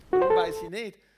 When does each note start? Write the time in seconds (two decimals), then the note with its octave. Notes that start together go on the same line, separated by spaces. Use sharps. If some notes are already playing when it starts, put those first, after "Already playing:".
0.13 F#4
0.22 C5
0.30 A4